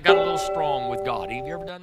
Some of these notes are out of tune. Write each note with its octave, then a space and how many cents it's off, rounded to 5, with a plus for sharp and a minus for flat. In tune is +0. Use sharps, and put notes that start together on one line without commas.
G4 +0 D5 +0 G5 -20